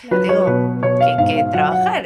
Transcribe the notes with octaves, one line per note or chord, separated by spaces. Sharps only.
F#3 B4
C#5
B2 B4
B2 C#5
F5
G#2 F5
F5
F#3 F#5
F#5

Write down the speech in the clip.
tengo que, que trabajar.